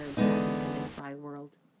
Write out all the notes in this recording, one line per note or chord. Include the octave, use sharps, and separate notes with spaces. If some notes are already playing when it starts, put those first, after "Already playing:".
D3 E3 G#3 B3 C4 D#4